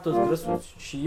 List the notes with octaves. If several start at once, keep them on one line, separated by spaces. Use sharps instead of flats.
A#2 G3 A#3 F4
G2 F3 A#3